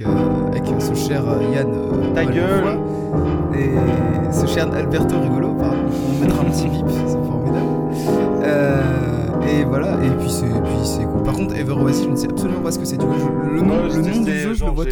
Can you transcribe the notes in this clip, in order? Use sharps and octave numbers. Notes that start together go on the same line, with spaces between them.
G#1 G2 D#3 B3
F2 C3 D#3 G#3
D3 G#3 B3
G1 F2 C3 G3 D4
G2 D#3 G#3
F1 D#2 D3 F3
G1 F2 D#3 B3
F1 F2 D3 F3 G#3
G#2 D#3 G3 C4 F4
D2 D3 F3 C4
D#2 D#3 B3 D4 F4
G1 G2 D#3 B3
C3 D#3 B3 F4 G#4
G2 D3 G#3 B3 F4
D#2 D3 F3
D#2 D3 F3 B3 D#4
F2 D3 F3 G#3
D#2 D#3 G#3 C4
G#1 G#2 G3
D3 F3 B3 D4
G2 F3 C4
D#3 G3 B3 D#4
G#1 G#2 G3 D4